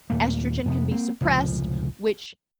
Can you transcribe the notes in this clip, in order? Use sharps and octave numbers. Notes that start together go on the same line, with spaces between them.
D#2 A#2 A3 A#3
F2 C3 B3
A#3 C4
F1 C#2 A#2 F3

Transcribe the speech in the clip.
estrogen can be suppressed, which